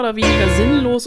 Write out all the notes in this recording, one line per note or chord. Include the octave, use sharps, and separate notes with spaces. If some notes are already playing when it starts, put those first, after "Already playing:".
D2 A2 C3 D4 F4 B4 C#5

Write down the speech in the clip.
oder weniger sinnlos